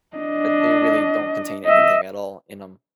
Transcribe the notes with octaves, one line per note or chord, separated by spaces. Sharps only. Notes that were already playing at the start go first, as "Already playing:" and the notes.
D4 D#5
D#5 E5